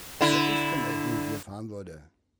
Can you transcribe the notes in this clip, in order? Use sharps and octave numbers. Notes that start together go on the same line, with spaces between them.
D3 E4